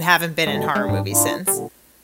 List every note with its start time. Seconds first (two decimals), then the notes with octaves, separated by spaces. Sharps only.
0.47 G#2 B2 G3 A3
0.75 G3 G#3 D4
0.89 G#2
1.10 D4 E4 F4
1.47 A#2 D3 G3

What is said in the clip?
haven't been in horror movies since?